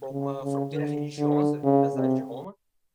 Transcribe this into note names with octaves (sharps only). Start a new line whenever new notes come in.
C#3
C#3
D3
D3
C#3
C3